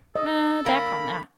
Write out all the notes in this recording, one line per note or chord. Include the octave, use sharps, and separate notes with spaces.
A4 D#5
D3 A#3 B5